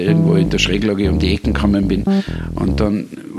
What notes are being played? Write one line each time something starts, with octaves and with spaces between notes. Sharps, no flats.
E3
G#1
D#2
C#2
A1
G3
E1
C#2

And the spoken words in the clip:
irgendwo in der Schräglage um die Ecken gekommen bin. Und dann